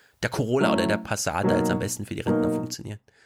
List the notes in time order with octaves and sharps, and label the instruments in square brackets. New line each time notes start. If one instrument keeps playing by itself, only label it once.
[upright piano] F#3 A3 C#4 E4
B2 F#3 A#3 D#4
B2 F#3 A#3 D#4